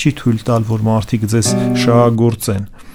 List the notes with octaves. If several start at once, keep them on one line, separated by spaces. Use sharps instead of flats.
B2 G3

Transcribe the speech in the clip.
չի թույլ տալ, որ մարդիկ ձեզ շահագործեն։